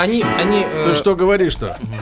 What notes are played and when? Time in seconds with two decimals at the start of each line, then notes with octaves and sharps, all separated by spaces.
0.20 A2 F#3 A3 C#4 E4
0.38 F#4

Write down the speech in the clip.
Они, они, Ты э, что говоришь-то?